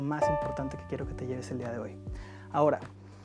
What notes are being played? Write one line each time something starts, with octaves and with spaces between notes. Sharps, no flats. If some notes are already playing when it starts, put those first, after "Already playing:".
D5 A5